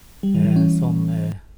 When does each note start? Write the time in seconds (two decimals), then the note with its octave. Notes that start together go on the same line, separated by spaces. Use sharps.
0.23 G3
0.35 E3
0.45 E3
0.56 C#4